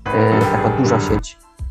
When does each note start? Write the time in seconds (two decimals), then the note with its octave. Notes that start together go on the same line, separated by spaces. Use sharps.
0.06 G#1 B4
0.18 A#4
0.32 F#2 D3 G3 A4
0.44 G4
0.57 G#1 G#4
0.84 F#2 D3 G3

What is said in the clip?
taka duża sieć,